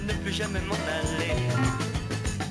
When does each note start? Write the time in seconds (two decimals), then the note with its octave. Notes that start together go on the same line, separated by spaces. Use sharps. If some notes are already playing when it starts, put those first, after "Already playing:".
0.77 A#3 D4 E4
1.29 B2 B3 D#5
1.57 C4 C#4 F4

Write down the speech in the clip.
ne plus jamais m'en aller.